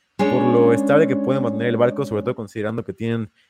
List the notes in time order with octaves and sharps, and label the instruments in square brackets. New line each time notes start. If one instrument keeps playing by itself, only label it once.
[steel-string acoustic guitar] G#3 C#4 D4 C#5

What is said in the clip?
por lo estable que puede mantener el barco, sobre todo considerando que tienen